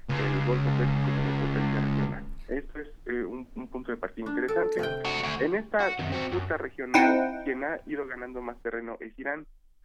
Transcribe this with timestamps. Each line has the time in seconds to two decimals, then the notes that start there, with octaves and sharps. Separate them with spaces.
0.10 C#2 C#3
4.26 D4
4.48 A4
4.79 C3 G5
5.05 D4 F#4
5.23 D2
5.80 F#4
5.99 F#2 D#3
6.12 C4 F#4
6.32 F#2
6.94 C4 D#4 E4 F#5 G5